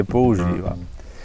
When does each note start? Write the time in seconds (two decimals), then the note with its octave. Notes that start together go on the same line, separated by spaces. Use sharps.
0.09 F#2
0.24 F#2
0.38 F2
0.66 F2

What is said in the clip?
používa.